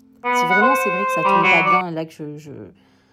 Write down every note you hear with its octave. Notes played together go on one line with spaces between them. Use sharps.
B3
F#5
C5
G3
F#3
D5